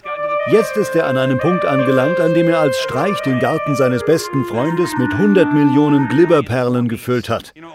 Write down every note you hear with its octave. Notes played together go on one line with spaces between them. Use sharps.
D5
D5
D5
D#5
D5
C5
D#5
D5
C5
A#4
D5
D5
D#5
D5
A#4
G#4
F4
F4
D#4
F4
D#4
D4
D#4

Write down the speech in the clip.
Jetzt ist er an einem Punkt angelangt, an dem er als Streich den Garten seines besten Freundes mit 100 Millionen Glibberperlen gefüllt hat.